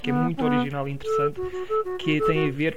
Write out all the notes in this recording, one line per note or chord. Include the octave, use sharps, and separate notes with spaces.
B3
C#4
B3
A4
F#4
F#4
A4
F#4
F#4
A4
F#4